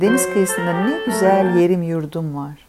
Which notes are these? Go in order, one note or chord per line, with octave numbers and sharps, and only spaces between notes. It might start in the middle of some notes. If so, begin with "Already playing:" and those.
F#3 C5
A4
A#4
G4
A4
A3 A#4
F#3 G5
A#3 A5